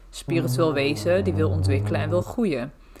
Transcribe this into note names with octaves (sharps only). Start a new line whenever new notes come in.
C#3
C3
B2
C3
A2
G#2
F#2
G2
F#2
G2
G#2